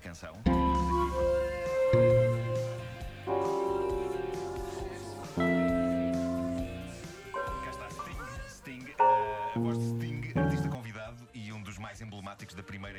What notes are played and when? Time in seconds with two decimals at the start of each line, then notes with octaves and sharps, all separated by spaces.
0.46 C#2 F3 C4 B5
0.90 F4 B5 C#6
1.10 C5
1.93 A#2
3.27 G3 C#4 F4 F#4
5.37 F2 E5
7.34 B4 C#5 C6
7.99 D6
8.99 G#4 C5 G5 A#5
9.56 A#2
10.35 E2 D3 F#3 C#4 G6